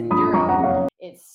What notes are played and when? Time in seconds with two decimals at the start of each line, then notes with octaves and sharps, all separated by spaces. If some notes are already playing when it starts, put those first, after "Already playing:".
Already playing: A#2
0.11 A#1 B5 D#6
0.33 F2 A#5 C#6
0.49 F#5 A#5
0.56 F#1
0.64 C#5 F5